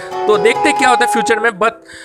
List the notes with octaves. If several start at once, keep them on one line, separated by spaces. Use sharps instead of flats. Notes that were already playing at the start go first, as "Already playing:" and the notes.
Already playing: D#3 F#3
F#4 A4
G#4 B4
G#4 B4
G#4 B4